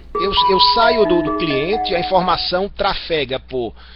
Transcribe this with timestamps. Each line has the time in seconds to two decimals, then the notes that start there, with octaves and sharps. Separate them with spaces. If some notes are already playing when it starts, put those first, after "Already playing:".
0.15 G#4
0.37 B5
0.60 B5
0.82 E5
1.05 D#4
1.27 G#4
1.50 D#5
1.73 F#5
1.95 F#5